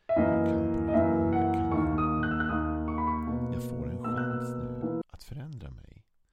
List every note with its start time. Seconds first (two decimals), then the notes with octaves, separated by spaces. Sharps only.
0.09 E5
0.16 F#2 E3 A#3 D#5
0.88 D#5
0.94 F#2 E3 A#3 E5
1.33 F#5
1.71 D#2 D#3 A#3 C#6
1.98 D#6
2.23 F#6
2.31 E6
2.40 F#6
2.49 D#2 D#3 A#3 D#6
2.88 C#6
2.98 B5
3.07 C#6
3.27 B2 A#3
4.04 B2 A#3 E6
4.18 F#6
4.30 E6
4.82 E3 A#3